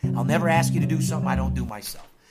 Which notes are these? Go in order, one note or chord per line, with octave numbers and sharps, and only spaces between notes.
C3 F#3
C3 A3
G#3
G3
C3
F3
C3 F#3
C3
F#3
D2